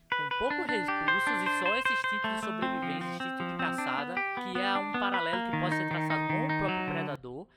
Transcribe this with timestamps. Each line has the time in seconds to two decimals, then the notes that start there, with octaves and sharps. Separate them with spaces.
0.12 B4
0.31 B4
0.50 D4
0.69 D4
0.88 G4
1.08 C5
1.27 D4
1.46 C5
1.66 C5
1.85 C5
2.04 C5
2.24 A3
2.43 A3
2.62 C4
2.82 F3
3.01 C4
3.20 C4
3.40 F3
3.59 C4
3.78 D4
3.98 B3
4.17 G4
4.37 B3
4.55 B3
4.75 D4
4.94 B3
5.14 B4
5.33 A#3
5.53 D#3
5.72 D#4
5.91 D#3
6.10 D#4
6.30 D#3
6.49 D#4
6.68 F#3
6.87 D3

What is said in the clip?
com poucos recursos e só esse instinto de sobrevivência, instinto de caçada, que é um paralelo que pode ser traçado com o próprio Predador.